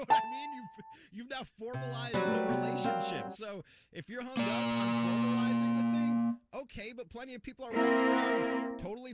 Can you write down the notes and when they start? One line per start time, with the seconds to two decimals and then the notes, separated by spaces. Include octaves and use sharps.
0.10 A5
1.73 C3
2.14 F#3 G3 C4
2.27 A3 B4
2.49 C3 B3
2.84 C4 A#4 F5
4.37 A#3 D5
7.72 A#3 C4 E4 A#4